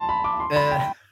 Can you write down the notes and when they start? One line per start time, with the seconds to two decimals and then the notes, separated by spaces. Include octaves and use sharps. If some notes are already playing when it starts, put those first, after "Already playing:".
Already playing: A5 C6
0.09 B5
0.24 D6
0.40 C6
0.56 B5
0.71 G5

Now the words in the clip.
آه،